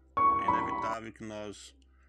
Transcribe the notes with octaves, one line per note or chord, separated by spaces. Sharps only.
C#6
B5